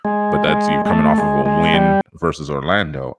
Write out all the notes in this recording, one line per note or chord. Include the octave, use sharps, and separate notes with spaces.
G#3
G#3
G#3
A3
G#3
G#3
G3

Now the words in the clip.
but that's you're coming off of a win versus Orlando.